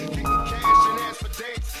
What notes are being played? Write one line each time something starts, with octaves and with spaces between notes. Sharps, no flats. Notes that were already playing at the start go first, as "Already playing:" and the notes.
Already playing: D#2 C#3 E3 G#3
D#6
C#6